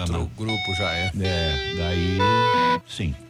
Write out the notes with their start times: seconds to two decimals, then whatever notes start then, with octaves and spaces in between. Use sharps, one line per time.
0.49 F#5
1.24 G4
2.19 A4 B4
2.54 F2 B3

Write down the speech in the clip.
outro grupo já é. É, daí sim.